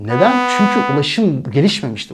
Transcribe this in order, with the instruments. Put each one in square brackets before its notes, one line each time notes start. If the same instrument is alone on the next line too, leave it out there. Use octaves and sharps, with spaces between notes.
[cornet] B3